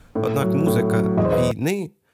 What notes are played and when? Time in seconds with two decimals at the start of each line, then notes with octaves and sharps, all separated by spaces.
0.15 A2
0.42 F#3
0.67 A2
0.92 F#3
1.17 E2 D#5
1.25 C5
1.32 B4 D#5